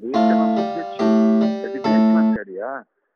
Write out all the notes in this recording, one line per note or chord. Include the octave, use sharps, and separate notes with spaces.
A2 F4
G3
A2 G4
G3
A2 A4